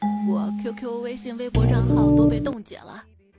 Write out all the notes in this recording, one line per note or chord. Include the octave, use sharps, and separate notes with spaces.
G#3
B1 A#3
D3 D4